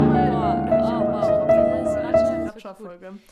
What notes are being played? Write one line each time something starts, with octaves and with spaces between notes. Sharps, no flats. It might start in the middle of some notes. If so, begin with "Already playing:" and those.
Already playing: D#2 D3 F3 G#3 G5
F#5
F5
E5
D#5
E5
D#5
E5
D#5
D#5
E5